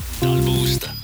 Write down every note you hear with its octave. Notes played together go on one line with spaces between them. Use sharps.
C3 F4
C2